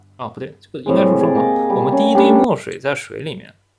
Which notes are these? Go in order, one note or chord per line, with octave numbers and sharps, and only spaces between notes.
A2 C3 G#3
G#4 D5
A#3 D#5 D6
G3
C#4
G3 C#4 D4 G4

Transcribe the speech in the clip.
啊不对，这个应该是说嘛，我们滴一滴墨水在水里面，